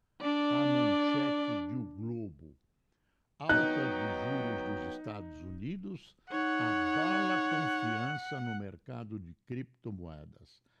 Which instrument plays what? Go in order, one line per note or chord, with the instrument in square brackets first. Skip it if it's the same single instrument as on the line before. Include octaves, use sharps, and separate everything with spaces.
[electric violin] D4 D5
[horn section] F#3 B3 G5 [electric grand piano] D#4 [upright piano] F#6
[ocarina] D#4 [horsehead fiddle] C#5 [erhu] F#5